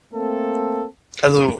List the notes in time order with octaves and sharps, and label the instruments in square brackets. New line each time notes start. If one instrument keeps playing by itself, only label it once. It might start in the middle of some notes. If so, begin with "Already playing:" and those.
[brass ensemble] A3 A#3 C4 A4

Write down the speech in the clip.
Also.